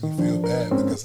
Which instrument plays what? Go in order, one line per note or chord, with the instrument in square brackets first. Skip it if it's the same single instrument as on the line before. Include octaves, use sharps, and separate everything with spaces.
[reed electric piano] D#3
[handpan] F3 D4
[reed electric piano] A#4
G#2 C4 C#4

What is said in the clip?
me feel bad because